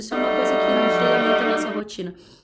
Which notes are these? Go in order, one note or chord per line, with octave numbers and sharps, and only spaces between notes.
F#3 G3 A3 D#4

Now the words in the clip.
Isso é uma coisa que Imagina. norteia muito a nossa rotina.